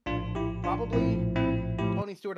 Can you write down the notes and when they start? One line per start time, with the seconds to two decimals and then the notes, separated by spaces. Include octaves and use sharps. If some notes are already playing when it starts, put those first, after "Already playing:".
0.06 A#1 A2 F3 D4 F4
0.35 E4 G4
0.64 D4 F4
0.93 A#1 A2 F3 C4 E4
1.36 C4 E4
1.78 A2 F3 E4 G4